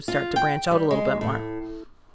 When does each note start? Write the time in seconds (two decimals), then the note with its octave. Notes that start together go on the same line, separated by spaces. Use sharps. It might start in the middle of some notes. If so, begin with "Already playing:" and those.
0.08 F4
0.36 G5
0.71 G3
0.91 G#3
1.21 A2